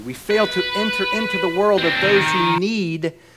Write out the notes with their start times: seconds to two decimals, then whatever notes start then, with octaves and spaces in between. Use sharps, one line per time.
0.30 B4
1.78 C4 D4
2.03 D#3